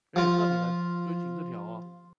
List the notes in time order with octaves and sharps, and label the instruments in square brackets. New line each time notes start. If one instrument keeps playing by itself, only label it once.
[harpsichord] F3 F4